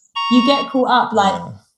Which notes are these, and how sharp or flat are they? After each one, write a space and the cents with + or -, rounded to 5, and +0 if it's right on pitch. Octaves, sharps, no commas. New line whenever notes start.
A#5 +0 C#6 +0